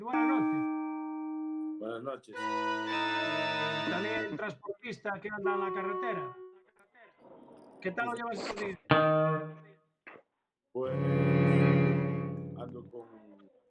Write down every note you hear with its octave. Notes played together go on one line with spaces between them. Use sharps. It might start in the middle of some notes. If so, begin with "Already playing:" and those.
D#4 G5 D6
A2 B4 A#5 B5 F#6
D#4 E4 E6 A6
F#4
D#3
G2 C#3 F3